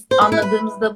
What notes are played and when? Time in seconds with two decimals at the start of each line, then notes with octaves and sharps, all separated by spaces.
0.11 C5
0.21 B4
0.32 E4
0.42 B4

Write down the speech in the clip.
anladığımızda